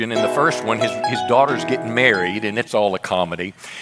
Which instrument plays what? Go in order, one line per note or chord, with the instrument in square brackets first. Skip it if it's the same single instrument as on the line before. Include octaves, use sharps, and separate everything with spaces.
[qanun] B2 G#3 D#4 [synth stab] E5
[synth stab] E5
G#5
F#5
[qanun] E3 B3 D#4 G#4
[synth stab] G#5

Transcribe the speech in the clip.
And in the first one, his, his daughter's getting married, and it's all a comedy.